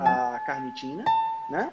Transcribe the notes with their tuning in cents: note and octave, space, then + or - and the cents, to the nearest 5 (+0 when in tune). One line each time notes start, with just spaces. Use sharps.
A5 -35
A5 +30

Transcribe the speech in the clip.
a carnitina, né?